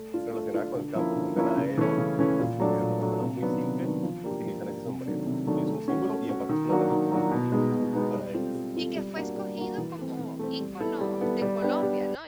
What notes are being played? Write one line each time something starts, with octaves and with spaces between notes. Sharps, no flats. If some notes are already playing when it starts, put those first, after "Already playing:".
Already playing: A3
D4 F4
A3
D4 F4
D3
F3 A#3 C#4 E4
D3
F3 A#3 C#4 E4
C#3
E3 A3 C#4
C#3
E3 A3 C#4
A#2
F#3 A3 D4
A#2
F#3 A3 D4
C3
D#3 F#3 B3 D4
C3
D#3 F#3 B3 D4
F3
A#3 D4 G4
F3
A#3 D4 G4
C3
D#3 F#3 A3 D4
C3
D#3 F#3 A3 D4
A3
C#4 F#4
A3
C#4 F#4
D#3
F#3 A#3 D4 F#4
D#3
F#3 A#3 D4 F#4
B2
G#3 B3 D#4
B2
G#3 B3 D#4
G3
C4 F4 A4
G3
C4 F4 A4
G3
A#3 D4 F#4
G3
A#3 D4 F#4
E3
A3 C4
E3
A3 C4
G3
B3 E4 A4
G3
B3 E4 A4
G3
B3 D4 G4
G3